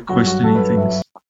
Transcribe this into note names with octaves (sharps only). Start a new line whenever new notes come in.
G2 F#3 F#4
F#4
G2 F#3 A4
B4
F#3 E5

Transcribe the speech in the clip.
questioning things